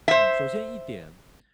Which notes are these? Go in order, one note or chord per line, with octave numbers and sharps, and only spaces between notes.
C5 E5